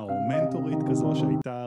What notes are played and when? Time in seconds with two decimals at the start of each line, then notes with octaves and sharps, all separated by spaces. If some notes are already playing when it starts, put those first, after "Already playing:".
0.09 C3 F5
0.25 C3
0.33 D#5
0.40 C3
0.56 C3
0.72 D#3
0.88 C3
1.04 D#3
1.20 C3